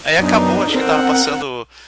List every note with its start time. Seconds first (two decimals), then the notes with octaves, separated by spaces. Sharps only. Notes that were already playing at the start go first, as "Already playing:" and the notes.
0.19 F#2 B3 D4 D#4
0.74 C4 A#4 F#5